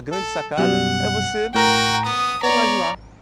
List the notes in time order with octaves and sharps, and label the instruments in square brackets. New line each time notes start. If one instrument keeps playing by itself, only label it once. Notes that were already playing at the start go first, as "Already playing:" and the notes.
[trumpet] A4
[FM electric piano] F#2 B2 G3 [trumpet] F#5
[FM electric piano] A2 A#4 A#5 [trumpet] F#4 [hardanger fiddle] G5
[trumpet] B3 [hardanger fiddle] D#6
[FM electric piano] B3 [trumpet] C#5 [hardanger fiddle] D5 A#5